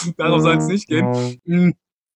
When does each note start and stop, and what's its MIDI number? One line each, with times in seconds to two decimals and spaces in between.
0.24 0.68 51
0.24 0.68 58
0.92 1.27 47